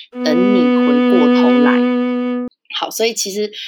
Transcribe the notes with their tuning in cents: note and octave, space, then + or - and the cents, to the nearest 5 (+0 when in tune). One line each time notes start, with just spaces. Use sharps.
B3 +0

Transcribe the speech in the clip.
等你回过头来。好，所以其实